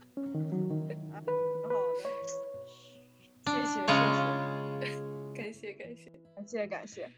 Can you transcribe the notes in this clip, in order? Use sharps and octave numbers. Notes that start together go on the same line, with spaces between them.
C#4
D#3
F#3
D#3
B4
B4
C#5
D4
C#3 G#3 F4 C#5